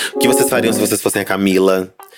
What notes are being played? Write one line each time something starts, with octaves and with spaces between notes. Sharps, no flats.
C4 C#4 F#4 G#4
G#2 F#3 B3